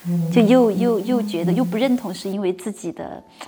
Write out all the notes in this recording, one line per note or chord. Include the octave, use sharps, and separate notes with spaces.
F3
E3
F3
F#3
G#3
F3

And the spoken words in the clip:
就又又又觉得又不认同，是因为自己的。